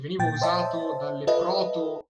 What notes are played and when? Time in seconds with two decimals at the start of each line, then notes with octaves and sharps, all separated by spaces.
0.19 A#2 G5 A6
0.41 C5 C#5 D#5 E5 A5
1.27 F4 A4 B4 D#5 E5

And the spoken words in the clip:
veniva usato dalle proto,